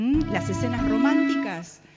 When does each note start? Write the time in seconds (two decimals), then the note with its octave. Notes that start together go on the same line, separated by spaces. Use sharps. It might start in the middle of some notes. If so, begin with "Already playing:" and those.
0.14 G#2 C#3 E4
0.78 C#4 E5